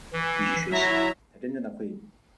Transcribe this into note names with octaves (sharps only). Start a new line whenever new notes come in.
E3
F#3 E4 E5 A#5